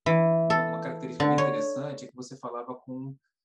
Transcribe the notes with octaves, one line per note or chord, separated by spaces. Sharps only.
E3
A4
D3
C#5